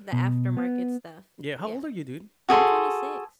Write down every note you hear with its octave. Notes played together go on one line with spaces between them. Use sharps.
B2
B3
F#4 G#4 A4 C6